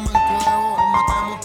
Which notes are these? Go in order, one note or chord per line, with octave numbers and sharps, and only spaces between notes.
A5
A5
A#5
C6
C6